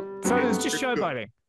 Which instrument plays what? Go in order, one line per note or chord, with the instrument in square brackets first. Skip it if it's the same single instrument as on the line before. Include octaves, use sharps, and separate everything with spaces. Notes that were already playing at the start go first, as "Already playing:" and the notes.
Already playing: [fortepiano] G3
[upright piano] G2 F#3 C4 F#4 B4 [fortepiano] B3
[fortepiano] A3
B3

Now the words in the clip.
so was just showboating,